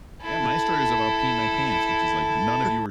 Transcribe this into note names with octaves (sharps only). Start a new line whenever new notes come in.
E4 A4